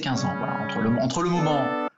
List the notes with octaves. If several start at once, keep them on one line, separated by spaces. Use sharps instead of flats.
C#3 G3 C#4
B3 D4 A4 D5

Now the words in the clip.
15 ans. Voilà, entre le, entre le moment